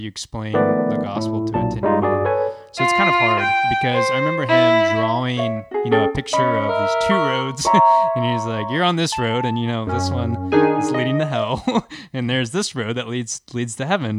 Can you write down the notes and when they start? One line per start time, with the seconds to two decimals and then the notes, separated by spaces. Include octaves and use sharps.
0.54 D#3 F3 A3 B3 B4 D5
1.16 A2 E4
1.54 B1 A#2 A5
1.83 G3 G#3 D#4 F4
2.01 G2 F#4 G#4 D5
2.25 A4 B4 C#5 G#5
2.78 F4
3.38 G5
3.92 C5
4.48 E4
5.37 C#5 E5
5.71 F#4 G#4
5.91 C#4 G#4 A4 G5
6.33 C#4 D#5 B5
6.69 A#4 E5
7.11 C#6
7.65 C#5 E5 A#5 C6
9.12 A5
9.87 F#2 C#4
10.52 D#3 D4 D#4 G#4 G#5
10.94 D#5